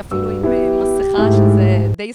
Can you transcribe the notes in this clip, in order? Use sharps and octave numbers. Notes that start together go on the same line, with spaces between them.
G2 F#4 E6
B3 E4 G4
G#2 A3 E4 G#4